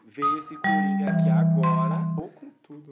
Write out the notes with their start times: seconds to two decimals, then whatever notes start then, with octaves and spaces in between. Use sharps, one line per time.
0.22 D#6
0.64 G3
1.07 E3
1.63 C6